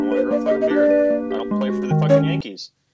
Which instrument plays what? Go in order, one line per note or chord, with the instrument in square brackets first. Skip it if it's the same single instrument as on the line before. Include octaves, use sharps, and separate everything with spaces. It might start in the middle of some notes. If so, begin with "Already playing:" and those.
Already playing: [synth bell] A#3 D4 G4
B4
[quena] C5
[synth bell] A#3 [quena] D5
[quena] D#5
[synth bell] G4
[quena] D#5
[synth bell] D4 [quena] D5
[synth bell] B4
A#3
G4
G#3
F#4
D#3
[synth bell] C#4 [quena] C#5